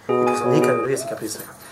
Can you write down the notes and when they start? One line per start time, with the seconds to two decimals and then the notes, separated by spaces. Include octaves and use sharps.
0.09 B2 G#4
0.27 G#5
0.44 B2 C#5
0.62 G#4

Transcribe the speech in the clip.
i poslanika i vjerovjesnika prije svega.